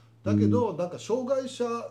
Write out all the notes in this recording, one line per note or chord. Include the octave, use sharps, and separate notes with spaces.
G#2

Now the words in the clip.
だけどなんか障害者